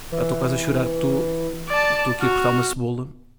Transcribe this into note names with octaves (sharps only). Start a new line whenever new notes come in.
E3
D5 A5
F#4 F6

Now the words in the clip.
Estou quase a chorar porque estou aqui a cortar uma cebola,